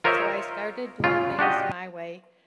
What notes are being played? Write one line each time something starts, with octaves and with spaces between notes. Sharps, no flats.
F4 A#4 C5 C#5 D#5 E5
C#3 F4
D4 F#4 G4 D#5